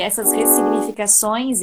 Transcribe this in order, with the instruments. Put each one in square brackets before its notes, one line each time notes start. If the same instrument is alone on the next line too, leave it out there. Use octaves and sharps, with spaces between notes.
[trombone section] B3 D4 F#4 G#4